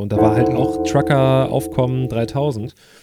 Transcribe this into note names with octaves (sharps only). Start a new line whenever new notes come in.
E2 D#4 E4 A4 C5 F#5